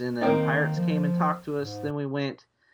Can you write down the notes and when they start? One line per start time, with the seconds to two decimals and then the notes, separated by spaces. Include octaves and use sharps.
0.21 D#3 A#3 C4 D#4
0.75 F3
1.61 G#2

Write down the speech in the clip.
and then pirates came and talked to us. Then we went